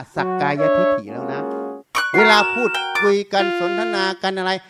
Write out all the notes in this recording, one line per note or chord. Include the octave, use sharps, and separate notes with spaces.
F#3 F#4
D4 C#5 E5
G#3 A#3 C#4 F4 F#4 G#4
C#6 D6 F#6
F#4 A#4 C7
E7
G5
D6 A6
F4